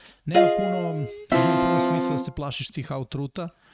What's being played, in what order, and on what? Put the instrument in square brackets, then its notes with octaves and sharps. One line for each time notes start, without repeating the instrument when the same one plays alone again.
[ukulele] F4 D#5 F5 [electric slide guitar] G#4
[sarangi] F3 [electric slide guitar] C4 B4 C5 [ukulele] E4 E5